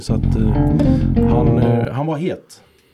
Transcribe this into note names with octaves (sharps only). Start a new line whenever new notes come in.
F1
F1
F1
D3
D#2
D4
F1 C4
F1
F1 A#3
D#2
A#2
A#2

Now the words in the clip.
så att eh, han, eh, han var het.